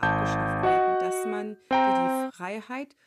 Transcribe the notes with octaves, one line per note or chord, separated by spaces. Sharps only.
G#1 A5 G6
F#4 D#5 F#5
C4 G5 A#5